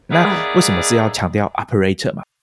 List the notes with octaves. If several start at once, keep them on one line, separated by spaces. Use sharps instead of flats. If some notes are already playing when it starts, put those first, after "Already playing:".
A#3 B3 D#4 G#4 D5 E5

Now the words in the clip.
那为什么是要强调 operator 嘛？